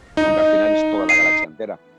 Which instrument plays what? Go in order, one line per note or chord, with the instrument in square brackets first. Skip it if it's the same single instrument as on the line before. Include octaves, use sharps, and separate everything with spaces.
[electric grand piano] D#4
[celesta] C7 D#7